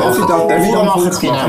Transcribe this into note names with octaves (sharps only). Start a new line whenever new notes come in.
F#4 F#6
A#5 B5 C#6
G#4 B4 E5 G#5
G#4 F5 G#5 B6
D#5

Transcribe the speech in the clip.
darf ich da- darf ich da Bauern einen machen genau.